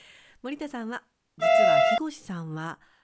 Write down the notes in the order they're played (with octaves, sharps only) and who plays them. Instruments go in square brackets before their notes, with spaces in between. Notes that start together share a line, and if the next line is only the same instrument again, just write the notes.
[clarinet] E5 [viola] F5